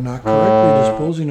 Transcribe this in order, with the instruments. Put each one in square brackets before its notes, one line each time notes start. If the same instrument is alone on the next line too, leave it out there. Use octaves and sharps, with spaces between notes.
[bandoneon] A2